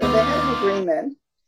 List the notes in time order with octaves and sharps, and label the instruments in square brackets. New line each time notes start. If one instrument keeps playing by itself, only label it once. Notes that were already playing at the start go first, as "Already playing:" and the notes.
[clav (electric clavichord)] D#2 E5 [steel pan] B3 [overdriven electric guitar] D#4 F4 [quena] D6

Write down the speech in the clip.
And they had an agreement